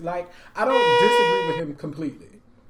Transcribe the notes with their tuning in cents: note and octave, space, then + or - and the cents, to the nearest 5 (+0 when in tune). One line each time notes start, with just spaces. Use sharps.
B4 -45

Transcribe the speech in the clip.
Like, I don't disagree with him completely.